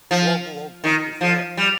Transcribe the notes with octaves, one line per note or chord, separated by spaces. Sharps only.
F3
D#3
F3
G3